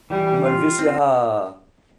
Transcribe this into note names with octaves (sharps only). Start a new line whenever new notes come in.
E3 G3
F4
C4